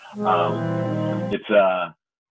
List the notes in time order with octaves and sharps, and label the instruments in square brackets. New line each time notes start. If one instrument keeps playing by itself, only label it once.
[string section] A#2 G3 C4 [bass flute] G#3
[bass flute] E3
D#3
F3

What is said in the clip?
um, it's uh